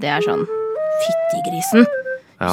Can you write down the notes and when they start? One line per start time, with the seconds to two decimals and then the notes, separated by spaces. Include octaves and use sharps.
0.16 G#4
0.47 A4
0.76 D#5
1.05 E5
1.35 F5
1.50 F#5
1.64 G5
1.72 D#5
1.79 D5
1.93 C5
2.04 C5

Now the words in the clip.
det er sånn Fytti grisen, Ja.